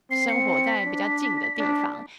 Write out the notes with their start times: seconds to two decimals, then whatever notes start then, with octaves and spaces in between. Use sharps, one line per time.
0.11 C4 C7
0.29 C#7
0.48 C#7
0.66 B6
0.85 D4
1.58 D4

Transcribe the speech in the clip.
生活在比较近的地方，